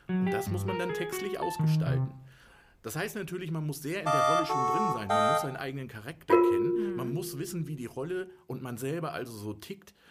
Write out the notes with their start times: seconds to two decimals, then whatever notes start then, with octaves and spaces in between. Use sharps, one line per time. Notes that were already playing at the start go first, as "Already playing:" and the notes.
0.09 F#3
0.27 G4
0.47 G2
0.68 A#4
0.89 G#4
1.12 F#4
1.42 A5
1.59 D#3
1.86 C3
4.06 D#5 F5 A5 D6
4.49 F#4 A4
5.10 A4 D#5 F5 G5
6.30 F4 F#4 A#4